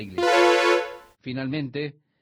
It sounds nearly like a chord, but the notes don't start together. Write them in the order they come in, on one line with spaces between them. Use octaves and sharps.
F4 B4 A4 C#5